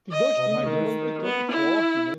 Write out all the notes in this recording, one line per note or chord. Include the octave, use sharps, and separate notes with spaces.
D#5
D#3
B3
E4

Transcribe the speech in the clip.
Tem dois Ó, times de dois... mando de campo forte, né?